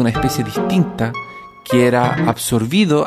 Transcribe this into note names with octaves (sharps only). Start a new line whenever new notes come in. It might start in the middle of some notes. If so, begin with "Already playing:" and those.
G#1 D3 D#3 G4 G5 E6
F#3 G3 A#3 G#4
C#6
C5 D#5
C3 D#3 G#6 B6
E3 F3 A#3 D#4